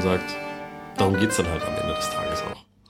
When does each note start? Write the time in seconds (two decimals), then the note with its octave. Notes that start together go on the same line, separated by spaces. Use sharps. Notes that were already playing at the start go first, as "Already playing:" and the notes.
Already playing: D#2 D3 G3 D4
0.32 D#2 D3 G3
0.96 D#2 D3 G3 C4
1.12 B4
1.28 C5
1.43 D5
1.60 D#2 D3 G3 D#5
2.23 G2 D#3 G#3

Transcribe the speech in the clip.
sagt, darum geht's dann halt am Ende des Tages auch.